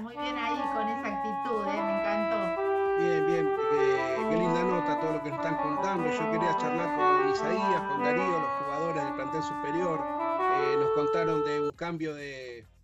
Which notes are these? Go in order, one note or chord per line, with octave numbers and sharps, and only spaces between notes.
D4
D4
C#4
C#4
D4
E4
G4
G4
A4
G4
E4
A3
B3
D4
E4
E4
D4
C#4
G3
B3
A3
G3
B3
D4
F#4
G4
A3
G3
G3
B3
C#4
D4
C#4
D4
E4
F#4
A4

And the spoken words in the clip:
Muy bien ahí con esa actitud, ¿eh? me encantó. Bien, bien, qué, qué linda nota todo lo que nos están contando. Yo quería charlar con Isaías, con Darío, los jugadores del plantel superior. Eh, nos contaron de un cambio de